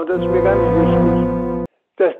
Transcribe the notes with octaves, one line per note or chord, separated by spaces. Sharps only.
A1 F3 B3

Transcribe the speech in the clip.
und das ist mir ganz wichtig, dass